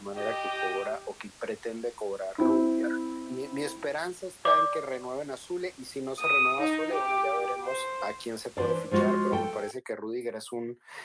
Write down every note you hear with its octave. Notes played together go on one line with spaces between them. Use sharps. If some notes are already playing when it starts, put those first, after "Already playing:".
G4 D#5 G5
C4 E4
D5 D6
D#6
D#4
G4
C5
E3 D4 B4 C5 D5
F3 G#3 F4 F#4
A4 G5